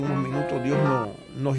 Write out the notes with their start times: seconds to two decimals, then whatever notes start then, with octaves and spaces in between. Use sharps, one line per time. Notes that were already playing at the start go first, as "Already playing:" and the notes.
0.03 F#3 D#4 A4
0.16 C#6
0.31 E4 F4 C5 G#5
0.71 F3 G3 E4 G4 A#4 C5
0.85 A5 A#5 D6 D#6 F6